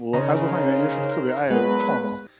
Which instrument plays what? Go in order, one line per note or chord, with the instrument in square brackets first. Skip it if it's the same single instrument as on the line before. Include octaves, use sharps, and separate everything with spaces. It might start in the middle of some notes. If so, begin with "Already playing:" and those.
[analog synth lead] C#3 [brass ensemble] D#4 A#4 C5 [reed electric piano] D#5 A#5
[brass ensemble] A#2 F#3 [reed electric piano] G#3 B3 [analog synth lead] B4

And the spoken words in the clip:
我爱做饭原因是特别爱创造，